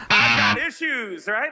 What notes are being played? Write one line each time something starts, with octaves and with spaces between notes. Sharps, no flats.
G#3
A#2
G#2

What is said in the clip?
I've got issues, right?